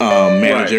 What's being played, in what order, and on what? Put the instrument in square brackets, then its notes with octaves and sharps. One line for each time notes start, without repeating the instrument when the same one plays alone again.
[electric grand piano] D5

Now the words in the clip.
um, manager